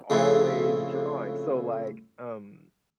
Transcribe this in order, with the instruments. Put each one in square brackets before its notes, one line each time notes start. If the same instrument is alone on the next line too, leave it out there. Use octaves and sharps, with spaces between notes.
[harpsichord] F2 A2 C#3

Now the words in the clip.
always drawing. So like um